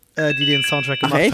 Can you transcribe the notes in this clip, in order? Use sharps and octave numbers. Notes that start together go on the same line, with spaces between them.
G#6
E7
F#7
D7
G#6